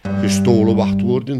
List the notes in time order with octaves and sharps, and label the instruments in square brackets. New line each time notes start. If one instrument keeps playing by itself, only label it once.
[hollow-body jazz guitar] G2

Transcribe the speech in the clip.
gestolen wachtwoorden.